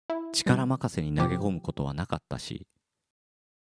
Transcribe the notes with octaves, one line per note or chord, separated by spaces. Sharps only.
E4
C3 E3 G3
C3 F3 G4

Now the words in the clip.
力任せに投げ込むことはなかったし